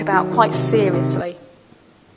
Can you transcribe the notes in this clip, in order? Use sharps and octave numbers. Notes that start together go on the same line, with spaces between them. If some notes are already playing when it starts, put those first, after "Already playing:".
Already playing: D#3
F#3
D#3
C3
D#3
C3